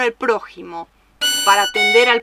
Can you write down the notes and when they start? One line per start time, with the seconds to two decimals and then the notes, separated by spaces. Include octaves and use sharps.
1.22 F#6
1.76 F#5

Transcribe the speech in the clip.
al prójimo, para atender al